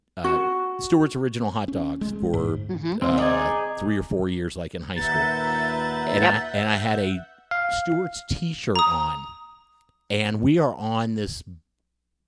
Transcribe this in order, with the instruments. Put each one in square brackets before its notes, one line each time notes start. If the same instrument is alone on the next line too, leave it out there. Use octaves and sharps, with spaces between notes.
[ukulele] F#4
[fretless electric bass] C#4
G#3
G#2
[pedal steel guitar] C4
[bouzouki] D#4 [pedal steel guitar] G#4 D5 G#5
[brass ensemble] D#2 A#2 A#5 [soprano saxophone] B4 [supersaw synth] E5 F#5 G6 [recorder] A6
[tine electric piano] F5
[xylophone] A#5 D#6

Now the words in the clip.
uh, Stewart's Original Hot Dogs for Mhm. uh, three or four years, like in high school. And Yep. I and I had a Stewart's T-shirt on, and we are on this